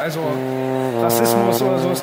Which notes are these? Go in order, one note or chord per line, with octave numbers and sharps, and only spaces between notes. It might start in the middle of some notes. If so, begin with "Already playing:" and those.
C3
A#2
C3